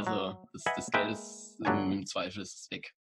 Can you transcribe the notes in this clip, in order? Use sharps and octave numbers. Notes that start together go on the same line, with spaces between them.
F#3
B4 D#5 E5 F#5 G#5
G#3 A#3 B4 E5 G5
G1 F#3 D4 B4 C#5 G#5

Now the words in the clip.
also das, das Geld ist im, im Zweifel ist es weg.